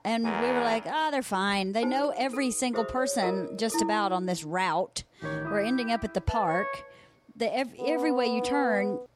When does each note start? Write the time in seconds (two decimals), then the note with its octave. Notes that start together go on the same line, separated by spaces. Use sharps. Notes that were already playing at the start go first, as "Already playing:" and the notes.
0.24 E2 A#4 G#5
1.82 D#4 G4 C5 G#5 B5
2.33 A4
2.73 F#4 G#4 C5 E5 B5 D#6
2.97 C#5
3.22 F4 A4 A#4 D#5
3.70 E4 A4 D6
5.22 A1 D#3 G4 C#5
5.45 E4 D#6
6.28 B4 E5 A5
6.47 C#5
7.80 B3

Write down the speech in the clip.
And we were like, ah, they're fine. They know every single person just about on this route. We're ending up at the park. The, every, every way you turn,